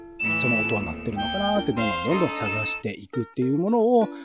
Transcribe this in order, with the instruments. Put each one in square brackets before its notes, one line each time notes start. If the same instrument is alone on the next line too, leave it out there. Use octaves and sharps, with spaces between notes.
[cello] A2 E3 [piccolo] E7
[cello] D#2
[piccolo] G5
[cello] C5 F5 [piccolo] C6
[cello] D#4 A4
[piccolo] E7